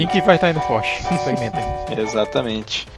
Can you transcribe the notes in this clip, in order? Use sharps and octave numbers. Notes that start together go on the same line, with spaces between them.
F#4 B4 D5 G5
F#4 B4 D5 G5
F#4 B4 D5 G5
F#4 B4 D5 G5
A4 D5 A5